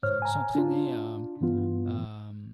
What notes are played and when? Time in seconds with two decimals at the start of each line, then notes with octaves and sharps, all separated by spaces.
0.03 G#2 C5 C#5 F6
0.22 G#5 A#5
0.55 D4 F4
1.41 G2 E3 B3 F4